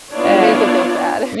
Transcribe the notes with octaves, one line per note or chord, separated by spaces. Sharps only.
B3 D4 E4 F4 C#5 D5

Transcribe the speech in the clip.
Eh, Vilket det också är.